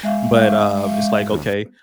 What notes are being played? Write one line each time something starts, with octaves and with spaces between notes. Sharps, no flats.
G#3 E5 F5